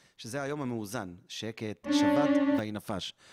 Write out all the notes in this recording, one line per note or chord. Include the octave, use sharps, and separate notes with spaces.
C#4 D4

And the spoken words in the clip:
שזה היום המאוזן, שקט, שבת ויהי נפש.